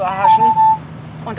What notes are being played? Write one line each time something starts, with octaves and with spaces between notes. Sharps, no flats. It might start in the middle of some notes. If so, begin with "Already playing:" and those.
B5
A5
A5
A5